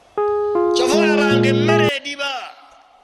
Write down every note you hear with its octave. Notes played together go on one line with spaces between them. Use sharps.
G#4
F4
G#3
A#2
G#4